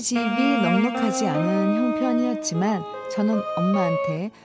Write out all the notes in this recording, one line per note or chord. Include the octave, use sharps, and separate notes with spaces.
A#3
C4
D#4
G#4
C5
D#5
C#5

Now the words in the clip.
집이 넉넉하지 않은 형편이었지만 저는 엄마한테